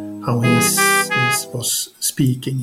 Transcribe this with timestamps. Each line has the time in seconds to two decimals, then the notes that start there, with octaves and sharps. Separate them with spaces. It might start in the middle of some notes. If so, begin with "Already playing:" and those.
Already playing: G#2
0.42 E3 G3 B3 G#4
0.77 G4
1.10 G#4